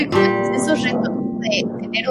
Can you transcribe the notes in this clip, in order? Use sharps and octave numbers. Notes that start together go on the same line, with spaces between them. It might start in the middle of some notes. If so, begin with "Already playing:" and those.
A#2 G3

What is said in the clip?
y como esos retos de tener